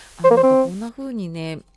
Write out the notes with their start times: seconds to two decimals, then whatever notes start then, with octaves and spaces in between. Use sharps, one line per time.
0.24 C5
0.31 A#3
0.37 C5
0.43 C4